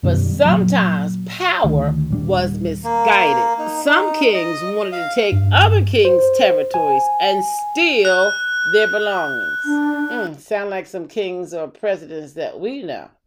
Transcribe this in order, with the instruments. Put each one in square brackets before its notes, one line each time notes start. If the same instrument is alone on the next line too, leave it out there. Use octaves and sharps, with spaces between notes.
[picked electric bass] F#2 B2 D#3 G3
A#2 F#3
D2 D#3
D#1 G3 D4
[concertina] A#3
D#4
D#4
D#5
F5
[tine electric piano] G2
C5
G#5
[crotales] F#6
[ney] D4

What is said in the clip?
But sometimes power was misguided. Some kings wanted to take other kings' territories and steal their belongings. Mm, sound like some kings or presidents that we know.